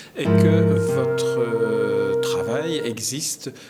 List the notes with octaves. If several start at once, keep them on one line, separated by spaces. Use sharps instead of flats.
G#2 F3 E4 A#4
C3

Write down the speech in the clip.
est que votre travail existe,